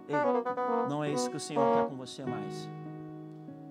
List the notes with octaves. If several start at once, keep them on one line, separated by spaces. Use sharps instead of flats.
D4
B3 C#4
A#3
B3
B3
A#3
B3
A#3 C#4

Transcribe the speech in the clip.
Ei, não é isso que o Senhor quer com você mais.